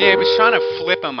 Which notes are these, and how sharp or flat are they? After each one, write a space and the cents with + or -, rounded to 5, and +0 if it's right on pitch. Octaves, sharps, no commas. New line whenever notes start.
G4 +0 A#4 +45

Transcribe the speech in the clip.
Yeah, he was trying to flip him.